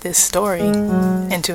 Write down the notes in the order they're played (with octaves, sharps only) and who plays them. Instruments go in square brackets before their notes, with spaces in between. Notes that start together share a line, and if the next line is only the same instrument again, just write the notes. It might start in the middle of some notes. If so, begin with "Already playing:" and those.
[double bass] G#3
F#3